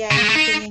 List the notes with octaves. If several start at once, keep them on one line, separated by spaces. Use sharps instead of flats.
C#3
A#3
G#3
A3
D#4